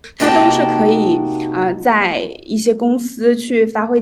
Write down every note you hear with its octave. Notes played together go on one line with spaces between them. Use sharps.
C3 A#3 D#4 F#4 G5 A5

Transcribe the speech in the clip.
它都是可以啊，在一些公司去发挥。